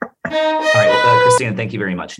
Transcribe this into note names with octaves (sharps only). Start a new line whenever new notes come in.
D#4
D#5
B4